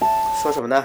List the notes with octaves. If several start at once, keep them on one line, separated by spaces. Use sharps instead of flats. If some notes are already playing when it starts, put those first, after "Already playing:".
A5